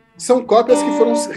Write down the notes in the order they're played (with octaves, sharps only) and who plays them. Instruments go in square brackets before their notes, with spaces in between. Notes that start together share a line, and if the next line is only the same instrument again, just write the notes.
[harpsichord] G3 [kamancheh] D4 A#5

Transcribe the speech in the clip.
São cópias que foram